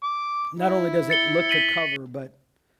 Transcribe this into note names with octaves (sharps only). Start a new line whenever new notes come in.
D6
E4
A6 C#7 G7
B6 D#7 F#7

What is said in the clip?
not only does it look to cover, but